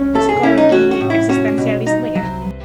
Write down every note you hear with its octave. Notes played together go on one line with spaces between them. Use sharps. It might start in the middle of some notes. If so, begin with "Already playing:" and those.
Already playing: C#4
A3 A4
G#4
C#4 E4
D#4
C#4 F#4
F#4
A2
E4
C#4 F#4
B2
D#4
F#3